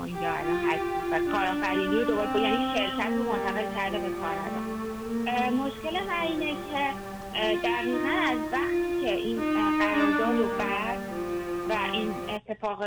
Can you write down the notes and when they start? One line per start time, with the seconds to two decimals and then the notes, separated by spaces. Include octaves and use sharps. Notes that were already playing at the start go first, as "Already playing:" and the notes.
0.13 G4
0.42 F4
0.71 G4
1.00 F4
1.29 D4
2.16 C4
3.02 A#3
3.31 G3
3.89 F3
4.17 G3
4.47 A3
5.05 A#3
5.33 A3
5.92 G3
6.20 F3
6.49 G3
7.36 F4
7.93 D#4
8.51 F4
9.38 D#4
9.95 D4
10.25 A#3
10.54 G3
11.11 F3
11.69 G3
11.98 F3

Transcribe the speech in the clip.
اینجا الان هستیم. و کارآفرینی رو دوباره یعنی شرکت رو منتقل کرده به کانادا. مشکل من اینه که دقیقا از وقتی که این قرارداد و بست و این اتفاق